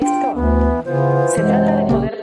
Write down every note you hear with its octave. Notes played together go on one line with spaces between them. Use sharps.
D4 F4 G5
D2 E3 B3
C#3 E3 B3 F4 C5
F#2 C3 E3 F#3 G#3
A#1 C#3 A#3 G4